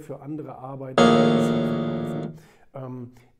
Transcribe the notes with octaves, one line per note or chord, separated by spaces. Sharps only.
A#1 D#2 A2 A#3 G#4 C#5